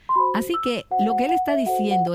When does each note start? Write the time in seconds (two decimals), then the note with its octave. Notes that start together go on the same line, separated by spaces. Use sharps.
0.09 C6
0.16 F#4 C5 B5
0.54 E6
0.91 F#4 C5 F#5
1.10 F#5
1.29 F#5
1.48 E5
1.66 F#4 A4 C5 F#5
1.91 F#5